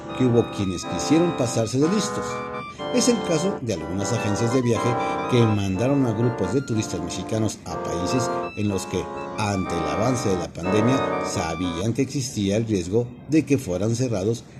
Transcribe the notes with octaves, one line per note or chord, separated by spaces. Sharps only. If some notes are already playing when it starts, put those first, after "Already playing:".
Already playing: D2 C3 E3 G3
D#6
D#6
F2 D3 G3 C4 E4
B2 G#3 B3
D6
D6
F2 D3 G3 C6
C#3 E3 G3 B5
B5
A5
A#5
B5
C6
B5
F#2 D3 G3 C4 E4 C6
D6
D6
D#6
D#6
E6
A2 F3 A#3 D4
F6
F6
G2 D3 F3
F2 C3 F3 A#3
E6
F6
E6
F2 C#3 F3 G#3 C#4
E6
D6
D#6
D6
D2 D3 G3 C4 D#4
F#2 D3 F#3 B3 D#4 E6
D#6
D6
D6
D3 F#3 B3 E4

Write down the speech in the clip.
que hubo quienes quisieron pasarse de listos es el caso de algunas agencias de viaje que mandaron a grupos de turistas mexicanos a países en los que, ante el avance de la pandemia, sabían que existía el riesgo de que fueran cerrados